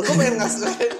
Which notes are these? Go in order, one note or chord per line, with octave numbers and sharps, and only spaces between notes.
G#4
F3
E3
A#3